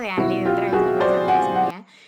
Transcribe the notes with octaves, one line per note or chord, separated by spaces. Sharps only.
B2 F#3 E4 F#4
F4 G4
F#4 G#4
C5 D5
F#5 G#5
F#5